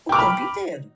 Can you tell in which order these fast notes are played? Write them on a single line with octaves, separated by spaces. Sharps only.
G5 D6 F6 B5